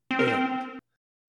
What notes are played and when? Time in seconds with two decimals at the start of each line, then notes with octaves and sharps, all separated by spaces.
0.11 C4
0.19 A#4
0.28 C4